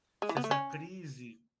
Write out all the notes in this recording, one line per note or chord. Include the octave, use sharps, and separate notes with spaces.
G#3
E3
B3
A3
C#4